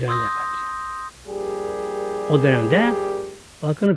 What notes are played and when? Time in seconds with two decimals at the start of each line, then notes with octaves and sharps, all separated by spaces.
0.08 C6 D#6 E6 G6 A#6
1.28 A#1 G3 G4 G#4 A#4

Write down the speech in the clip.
dönemde bence. O dönemde bakın